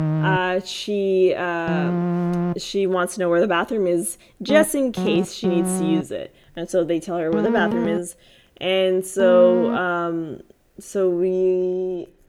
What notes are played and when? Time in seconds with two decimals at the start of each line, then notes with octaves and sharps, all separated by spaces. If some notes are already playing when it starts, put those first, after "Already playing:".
Already playing: D#3
1.68 F3
4.49 G#3
4.97 F#3
5.06 G#3
5.15 F#3
5.44 F#3
7.33 G#3
7.45 A#3
7.57 G#3
7.72 A#3
7.85 G#3
9.20 A#3